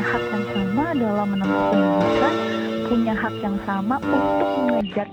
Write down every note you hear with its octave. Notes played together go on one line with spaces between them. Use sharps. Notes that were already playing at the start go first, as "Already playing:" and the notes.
Already playing: A#2
G2
G2
A2
G2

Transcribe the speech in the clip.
hak yang sama dalam menempuh pendidikan punya hak yang sama untuk mengejar